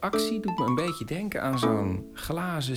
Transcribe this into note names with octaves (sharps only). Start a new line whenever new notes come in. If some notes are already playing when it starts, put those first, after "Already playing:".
A3 D4 A4 D6
A5
B5
C#6
D6
E6
C#6
A3 C#4 E4 A4 D6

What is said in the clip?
actie doet me een beetje denken aan zo'n glazen